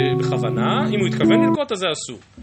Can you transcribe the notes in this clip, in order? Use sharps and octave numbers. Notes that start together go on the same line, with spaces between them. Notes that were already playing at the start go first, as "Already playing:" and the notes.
Already playing: C3 F#4
D#3
A3
A3
A3
C3
A3 E4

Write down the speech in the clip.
בכוונה, אם הוא התכוון ללקוט, אז זה אסור.